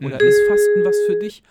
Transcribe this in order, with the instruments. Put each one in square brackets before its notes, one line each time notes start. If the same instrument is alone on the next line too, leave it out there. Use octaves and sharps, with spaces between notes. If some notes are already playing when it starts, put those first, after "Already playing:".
[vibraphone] G#4